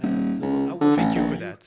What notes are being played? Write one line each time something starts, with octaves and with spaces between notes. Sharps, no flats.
D#1
C#2
D3
A1
A#1